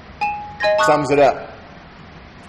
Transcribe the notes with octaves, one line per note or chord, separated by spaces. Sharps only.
G#5 E7
D#5 G#5 C6 G#6 A#6
A5 C#6 D#6 F#6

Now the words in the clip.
Sums it up.